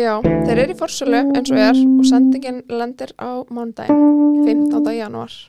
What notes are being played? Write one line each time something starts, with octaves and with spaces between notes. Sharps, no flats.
D2 E3
C#4
C4
D4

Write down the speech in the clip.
Já, þeir eru í forsölu eins og er og sendingin lendir á mándaginn, 15. janúar.